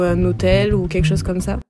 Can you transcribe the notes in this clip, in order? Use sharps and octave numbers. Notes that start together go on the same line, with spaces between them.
A1
A2
F#2
B2
C3
D#3
D#3
F#2
G3
C2